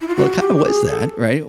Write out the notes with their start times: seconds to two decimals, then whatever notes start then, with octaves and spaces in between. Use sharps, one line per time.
0.01 E4
0.08 F4
0.16 F#4
0.40 G4
0.57 G4
0.65 G#4
0.89 A4